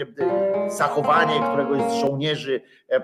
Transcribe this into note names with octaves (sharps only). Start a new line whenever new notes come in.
F3
G3
G#3
A#3
C4
A#3
C4
C#4
A#3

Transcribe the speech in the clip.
zachowanie któregoś z żołnierzy